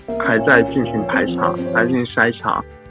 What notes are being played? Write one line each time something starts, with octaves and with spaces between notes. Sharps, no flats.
A#3 E5
C#4 E5
A#2 C#5
C#4 C#5
A#2
A#2
F3 C#5
C4
F3
C#5
F3 C5
C4
C#5
F3